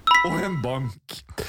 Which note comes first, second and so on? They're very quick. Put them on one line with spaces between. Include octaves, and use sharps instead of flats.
E6 B5 B6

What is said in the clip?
og en bank.